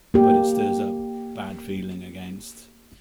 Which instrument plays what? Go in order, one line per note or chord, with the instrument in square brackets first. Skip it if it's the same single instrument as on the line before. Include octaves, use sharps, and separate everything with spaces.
[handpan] A#3 G4